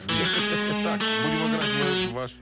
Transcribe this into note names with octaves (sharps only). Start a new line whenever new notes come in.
E3
F#3
A3
G#3
A3
G#3
F#3